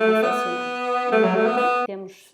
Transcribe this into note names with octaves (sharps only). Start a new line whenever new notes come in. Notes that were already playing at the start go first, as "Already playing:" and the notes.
Already playing: A3
B3
A3
F#3
A3
B3
B3